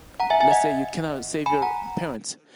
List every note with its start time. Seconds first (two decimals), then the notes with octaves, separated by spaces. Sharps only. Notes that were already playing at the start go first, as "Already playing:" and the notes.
0.20 F#5 A#5
0.30 E5 G#5
0.40 E5 G#5
0.51 D#5 F#5
1.46 G#5 B5
1.62 F#5 A#5